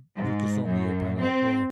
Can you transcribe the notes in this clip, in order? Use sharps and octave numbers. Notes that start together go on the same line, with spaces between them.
G#2
F#2
C4